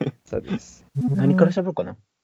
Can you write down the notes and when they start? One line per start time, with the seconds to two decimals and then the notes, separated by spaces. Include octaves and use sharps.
0.95 C#3
1.02 B3
1.09 C#3
1.16 G3
1.23 F#3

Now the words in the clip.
そうです。何から喋ろうかな。